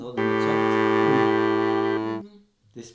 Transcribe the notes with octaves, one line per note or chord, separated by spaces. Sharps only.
A2 G4